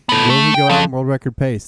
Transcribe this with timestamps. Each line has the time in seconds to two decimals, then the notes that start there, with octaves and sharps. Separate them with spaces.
0.09 B3 A4
0.30 A3
0.54 G5
0.69 F3 A4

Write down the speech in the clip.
Will he go out in world record pace?